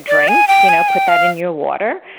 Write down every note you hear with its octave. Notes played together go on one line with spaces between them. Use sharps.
D5
G#5
G5
G#5
G5
F5